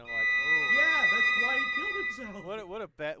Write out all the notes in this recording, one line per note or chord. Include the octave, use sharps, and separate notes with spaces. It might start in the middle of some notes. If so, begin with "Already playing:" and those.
D#6 B6